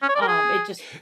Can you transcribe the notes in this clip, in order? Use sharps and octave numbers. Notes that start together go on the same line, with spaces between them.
C#4
C#5
D5
A#4
G#4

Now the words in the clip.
Um, it just